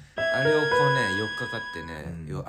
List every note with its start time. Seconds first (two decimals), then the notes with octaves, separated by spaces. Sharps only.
0.18 E5 G#6
0.45 A#4
0.71 B4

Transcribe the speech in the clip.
あれをこうね寄っかかってね、うん。